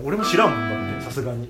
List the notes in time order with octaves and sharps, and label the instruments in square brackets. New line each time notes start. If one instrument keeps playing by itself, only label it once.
[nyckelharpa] B3 E4 [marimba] D6 E6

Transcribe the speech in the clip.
俺も知らんもんだってうん。さすがに。